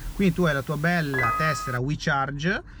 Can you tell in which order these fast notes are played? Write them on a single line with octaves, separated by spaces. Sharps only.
G#6 B6 D#6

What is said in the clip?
Quindi tu hai la tua bella tessera WeCharge,